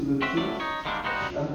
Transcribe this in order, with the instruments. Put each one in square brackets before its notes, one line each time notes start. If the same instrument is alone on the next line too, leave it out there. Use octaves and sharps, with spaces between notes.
[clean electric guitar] C#2 C4 C#4 F#4 E5
C#2 A2 F#3 A3 D5
D#4 C#5
D3 D#3 G3 G#3 A#3 D4
A#2 G3 G#3 D#4 F#4